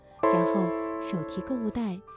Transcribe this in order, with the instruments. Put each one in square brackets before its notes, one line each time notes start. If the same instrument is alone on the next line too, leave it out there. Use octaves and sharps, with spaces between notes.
[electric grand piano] E4 A4 C5 C#5 C6